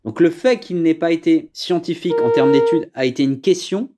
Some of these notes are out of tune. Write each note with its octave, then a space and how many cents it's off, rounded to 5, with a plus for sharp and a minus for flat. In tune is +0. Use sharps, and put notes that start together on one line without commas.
A#4 -10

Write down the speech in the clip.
Donc le fait qu'il n'ait pas été scientifique en termes d'études a été une question,